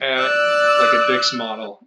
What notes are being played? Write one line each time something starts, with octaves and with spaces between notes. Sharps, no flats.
D5 E6 F#6